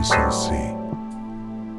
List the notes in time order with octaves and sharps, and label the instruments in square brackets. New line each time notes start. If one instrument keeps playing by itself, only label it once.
[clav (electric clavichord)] F#3 G3 A4 B4 C5 D#5